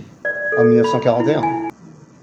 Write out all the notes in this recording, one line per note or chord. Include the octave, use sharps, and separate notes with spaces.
D5
A4
B5
E4
G#5